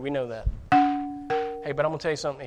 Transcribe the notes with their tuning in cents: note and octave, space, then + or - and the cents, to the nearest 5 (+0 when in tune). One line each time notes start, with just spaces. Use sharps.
D4 -40 F#5 +0
A#4 +0 F#5 +45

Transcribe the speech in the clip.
We know that. Hey, but I'm going to tell you something.